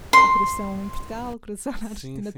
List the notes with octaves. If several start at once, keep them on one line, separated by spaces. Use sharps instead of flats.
C6